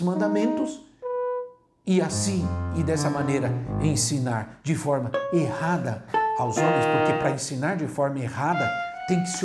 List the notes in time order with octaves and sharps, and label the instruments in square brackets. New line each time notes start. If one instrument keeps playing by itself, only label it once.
[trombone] D#4
B4
[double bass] G#2
F2
D3
B2
G#1
A#2
[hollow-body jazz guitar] C#5
A4
[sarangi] D#3 [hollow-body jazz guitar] F4
[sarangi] F5
F#5